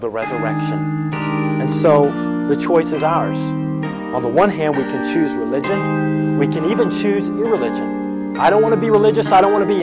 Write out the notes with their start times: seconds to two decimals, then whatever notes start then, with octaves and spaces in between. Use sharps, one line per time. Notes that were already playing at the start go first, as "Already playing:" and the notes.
0.22 D#3 G#3 D4 G#4
1.12 D#3 G#3 D4 G4 A#4
2.03 F3 A#3 D4
2.93 D#3 G3 C4 G4 C5
3.83 G3 A#3 D#4 A#4
4.74 A#3 D4 G4 A#4
5.64 D#3 G#3 D#4 G4 C5
6.54 F3 G#3 D4 G4
7.45 G3 A#3 D4 G#4 C5
8.35 D3 G#3 D#4 A#4
9.26 G#3 D#4 G4 A#4